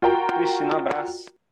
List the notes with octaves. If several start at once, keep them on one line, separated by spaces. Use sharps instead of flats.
F4 F#4 A#4 G5 A#5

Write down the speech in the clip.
Cristina, um abraço.